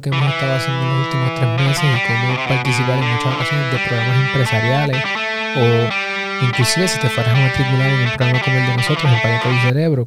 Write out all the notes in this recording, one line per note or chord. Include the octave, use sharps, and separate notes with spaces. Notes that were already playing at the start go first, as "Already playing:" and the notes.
E3
D3
E3
F3
E3
F3
G3
B2
C3
B2
B2
D3
F3
E3
G3
A3
A3
G3
A3
G3
G3
A3
G3
A3
A3
A3
G3
G3
F3
E3
F3
A3
F3
G3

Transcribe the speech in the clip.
que hemos estado haciendo en los últimos tres meses y cómo participar en muchas ocasiones de programas empresariales o inclusive si te fueras a matricular en un programa como el de nosotros, en Paquete tu Cerebro,